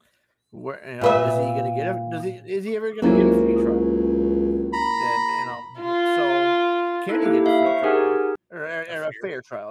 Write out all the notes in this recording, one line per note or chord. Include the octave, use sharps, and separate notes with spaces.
A#2 B4 E5
C#2 F#3 A#3 C4 C#4 E4 A#4
A#5 B5
F4
D#4 E4 A4
A#3 E4 G4
E5 F5
C5 C#6
D#4 G4 G#4 A#4 F#5 G#5